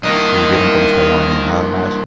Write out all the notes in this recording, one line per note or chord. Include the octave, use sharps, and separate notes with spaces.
G2 A#3 A#4 D#5